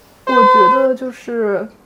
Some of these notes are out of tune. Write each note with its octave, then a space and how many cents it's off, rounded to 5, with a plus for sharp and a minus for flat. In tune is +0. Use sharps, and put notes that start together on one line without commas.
C5 -45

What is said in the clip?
我觉得就是，